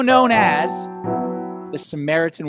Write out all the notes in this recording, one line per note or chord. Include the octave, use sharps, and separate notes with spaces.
D5 E5
F#3 B3 E4 G5 A5
F#3 B3 E4